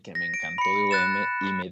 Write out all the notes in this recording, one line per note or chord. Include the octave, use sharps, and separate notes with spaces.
A#6
D7
B5 C#7
F#6 A6 E7